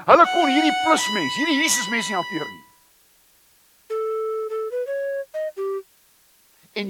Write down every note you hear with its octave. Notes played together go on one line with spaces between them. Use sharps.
F#5
B5
A4
A4
B4
C#5
D#5
G4